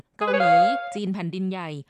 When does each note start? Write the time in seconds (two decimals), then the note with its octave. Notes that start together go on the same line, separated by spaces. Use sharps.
0.21 G#4
0.27 B4
0.33 C#5
0.39 F5